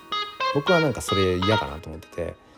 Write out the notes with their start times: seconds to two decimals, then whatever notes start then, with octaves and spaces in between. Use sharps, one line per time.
0.12 G#4
0.40 C5
0.68 A#4
1.09 G#4
1.43 G#4
1.51 A#4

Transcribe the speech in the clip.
僕はなんかそれ嫌だなと思ってて